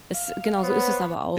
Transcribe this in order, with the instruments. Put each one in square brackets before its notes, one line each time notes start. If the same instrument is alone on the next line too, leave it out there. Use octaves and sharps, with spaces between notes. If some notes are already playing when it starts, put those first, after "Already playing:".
[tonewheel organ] F5
[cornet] B3 [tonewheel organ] C5 C#5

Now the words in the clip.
Es, genau, so ist es aber auch.